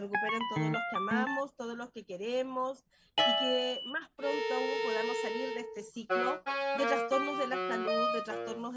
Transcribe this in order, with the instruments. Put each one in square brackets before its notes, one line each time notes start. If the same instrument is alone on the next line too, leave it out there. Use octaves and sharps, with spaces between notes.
[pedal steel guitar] G#5
C#6
B5
D#3
F5
D6
A3
A5
[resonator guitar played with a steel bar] D5 E5 G#5 [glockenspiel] F#7
[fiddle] A4 A#4
[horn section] F#3
C#4
A#3
G4
F#3
D#5
A#2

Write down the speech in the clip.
recuperen todos los que amamos, todos los que queremos, y que más pronto aún podamos salir de este ciclo de trastornos de la salud, de trastornos